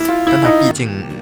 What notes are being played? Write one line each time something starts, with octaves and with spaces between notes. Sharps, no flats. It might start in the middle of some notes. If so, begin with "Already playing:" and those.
Already playing: E4
F4
E4
D#4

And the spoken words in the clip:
但那毕竟